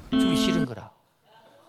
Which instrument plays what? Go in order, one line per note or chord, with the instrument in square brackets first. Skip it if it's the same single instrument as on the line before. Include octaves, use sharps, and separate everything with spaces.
[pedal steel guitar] A3 [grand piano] C4